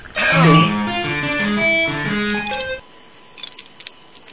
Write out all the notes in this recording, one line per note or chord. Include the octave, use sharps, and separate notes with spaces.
D#5
E3
G#2
F4
D3
D4
G#3
E4
D3
G#3
G#5
C5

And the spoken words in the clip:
对，